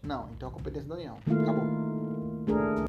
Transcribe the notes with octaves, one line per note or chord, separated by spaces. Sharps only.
D#3 A3 A#3 E4 F4 F5
A3 D4 G#4 A#4